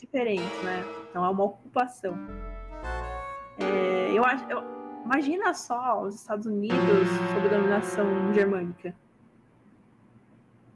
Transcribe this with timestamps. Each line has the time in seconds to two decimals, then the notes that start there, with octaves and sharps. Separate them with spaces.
0.37 G#2 E4 A#4
2.09 G3 D4
2.28 F1 A4 E5
2.70 D#4
2.83 A#1 F#4 C5 A5
3.02 C#5
3.60 A#3 B3 D4 G4 G#4
6.70 A2 F3 F#3